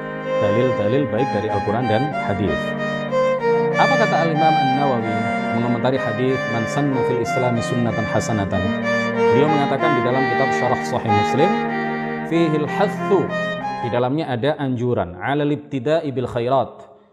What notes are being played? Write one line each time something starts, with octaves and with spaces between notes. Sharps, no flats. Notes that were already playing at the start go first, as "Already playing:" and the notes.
Already playing: D#3 G#3 C4
C5
A#2 G#3 C4
G#5
G#5
G5
D3 G3 A#3 F5
D#5
D#5
C5
D3 F3 A#3 A#4
D5
G5
C3 G3 A#3
F5
D3 G#3 C4 D#5
D5
A#4
D3 F3 C4 F5
D#5
D5
A#2 G3 A#3 D#5
D5
A#4
G#4
D#3 A#3 F4
G4
D#3 A#3 G#4
G#4
G4
C3 F3 G#3 F4
G4
F4
D#5
C3 G3 C4 G#5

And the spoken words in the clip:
dalil-dalil baik dari Al-Quran dan hadis. Apa kata Al-Imam An-Nawawi mengomentari hadis man sanna fil islami sunnatan hasanatan? Beliau mengatakan di dalam kitab Syarah Sahih Muslim, fihil hathu di dalamnya ada anjuran alal ibtida'i bil khairat